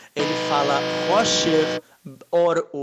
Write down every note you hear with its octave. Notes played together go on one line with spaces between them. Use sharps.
D#4 B4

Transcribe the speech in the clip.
Ele fala Rocher or.